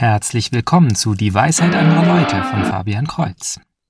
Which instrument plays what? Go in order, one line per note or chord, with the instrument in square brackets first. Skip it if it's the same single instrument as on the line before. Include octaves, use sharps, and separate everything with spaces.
[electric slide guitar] G2 F3 C4
G3 A#3 D4 G#4 A#4
G2 D#4 F4 G4 D#5
C4 D4 D5 F5
C4
D3 F3 G#3 A#3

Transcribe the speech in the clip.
Herzlich willkommen zu Die Weisheit anderer Leute von Fabian Kreuz.